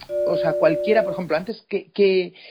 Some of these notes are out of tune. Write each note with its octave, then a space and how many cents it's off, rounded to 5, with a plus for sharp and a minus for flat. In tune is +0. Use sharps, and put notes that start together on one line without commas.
F4 +40 D5 +0